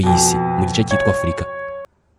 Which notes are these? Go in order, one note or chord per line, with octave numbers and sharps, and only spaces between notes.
F2 B2
C#5 G#6